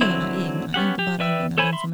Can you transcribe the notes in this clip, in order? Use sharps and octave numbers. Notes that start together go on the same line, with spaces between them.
D3 F#3 C4 E4
B3 C#4 G4 F#5
G4
B4 D5 E5 G5 E6
A4 C5 C#5 G#5 B5
E5 B5 C6